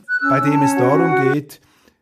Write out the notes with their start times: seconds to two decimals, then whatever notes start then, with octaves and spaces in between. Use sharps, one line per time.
0.09 F#6
0.21 C#4 E6
0.39 C#4
0.47 A5
0.56 C#4
0.75 F#4 F#5
0.92 F#4
1.01 F#5
1.10 F#4